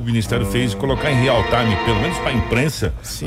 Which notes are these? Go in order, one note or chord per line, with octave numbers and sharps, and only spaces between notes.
G2
E3 A3 B3 F4 A#4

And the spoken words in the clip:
Ministério fez, colocar em real time, pelo menos para a imprensa, Sim.